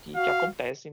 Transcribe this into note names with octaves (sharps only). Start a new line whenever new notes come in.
F#4 F5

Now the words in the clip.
que, que acontecem